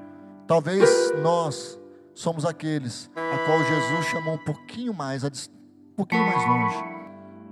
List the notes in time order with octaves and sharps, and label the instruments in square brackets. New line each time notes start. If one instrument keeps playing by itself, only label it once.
[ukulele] F4 G4 A#4 B4
[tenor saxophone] E3 [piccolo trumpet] B5
[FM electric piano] F3 [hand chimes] A#4 F#5 A5 [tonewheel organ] B5 C#6